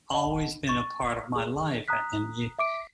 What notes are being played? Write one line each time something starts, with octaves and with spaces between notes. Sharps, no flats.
D#5 F#5 A5
C#6 A6
G#4
A#5 D#6 F#6 B6
E5 D6 D7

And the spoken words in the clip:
always been a part of my life. And you,